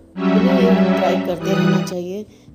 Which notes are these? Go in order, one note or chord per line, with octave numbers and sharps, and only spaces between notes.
F#3 G3 C#4 E5
E3 G3 D#6 F#6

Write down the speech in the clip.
उन्हें ट्राई करते रहना चाहिए।